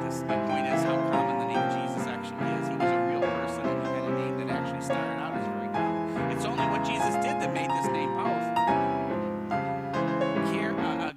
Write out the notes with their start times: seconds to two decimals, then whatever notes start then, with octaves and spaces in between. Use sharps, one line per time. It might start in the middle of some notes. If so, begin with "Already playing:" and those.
Already playing: F2 C3 E3
0.29 G#2 G3 C4 E4 G#5
0.49 G5
0.70 C#3 E3 A#3 E4 E5
0.85 C5
0.99 C5
1.12 A#2 G3 C#4 F4 A#5
1.54 C3 F3 A#3 C#4 G5
1.97 G2 G3 A#3
2.38 C#3 E3 G3 A#3
2.80 A#2 F3 C4 F4 F5
3.22 E2 E3 A#3 C#5
3.64 C3 G3 C#4 E4 C5
3.85 C5
4.06 C3 G3 C#4
4.48 F2 C#3 F3 A#3
4.90 E3 A#3 C#4 C#5
5.32 G#2 G3 A#3 F4
5.74 F2 E3 G#3 E4 G#5
6.16 E2 C#3 E3 G3 A#3
6.58 E2 C#3 E3 G#3 E4 A#5
7.00 A#2 G#3 C#4 F4 G#5
7.14 F5
7.28 G#5
7.42 C#3 F3 C4
7.56 G#5
7.70 A#5
7.83 A#2 G3 C4
8.25 E3 A#3 F4
8.56 A#5
8.67 E2 C3 G3 C#4 E4 G#5
9.09 G#2 F3 C4
9.51 F2 C#3 G3 F5
9.93 C#3 E3 G#3 C5
10.08 C5
10.21 C#5
10.35 G#2 E3 G3 C#4
10.77 F2 E3 A#3 C#4